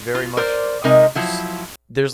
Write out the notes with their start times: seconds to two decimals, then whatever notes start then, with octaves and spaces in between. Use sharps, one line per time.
0.15 F4
0.37 A#4 C5 D5
0.84 C3 G#3 D#4 A#4 D#5
1.15 F3 F#3 E4